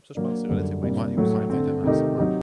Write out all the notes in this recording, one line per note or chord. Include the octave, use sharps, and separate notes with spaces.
F#3 A#3 D4
F#2 D3 G3
C3 G3 A#3 D4
A2 F#3 A3
D3 A3 C4
C3 D#3 A3 D#4 G4
F#3 C4 D#4 G4